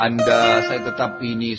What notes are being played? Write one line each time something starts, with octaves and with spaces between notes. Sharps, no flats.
D#5
D#5
F4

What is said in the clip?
anda, saya tetap ini,